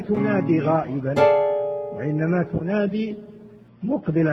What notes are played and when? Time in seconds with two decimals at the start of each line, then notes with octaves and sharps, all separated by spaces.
0.14 A#2 C#3
1.16 G#4 A4 D5 F5 F#5 A5